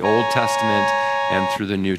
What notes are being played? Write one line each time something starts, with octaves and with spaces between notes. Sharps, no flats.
C#5 G#5 A#5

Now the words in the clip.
Old Testament and through the New